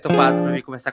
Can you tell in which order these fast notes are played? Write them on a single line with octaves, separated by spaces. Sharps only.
F3 G#4 D4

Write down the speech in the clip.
topado para vir conversar